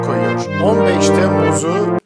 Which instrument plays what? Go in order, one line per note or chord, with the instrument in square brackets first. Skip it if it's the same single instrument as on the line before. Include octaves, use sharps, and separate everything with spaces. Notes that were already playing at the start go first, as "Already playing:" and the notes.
Already playing: [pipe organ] A#2 F3
C5
G2 D#3 G3 C5
A#4
G4
A4
A2 F3 G4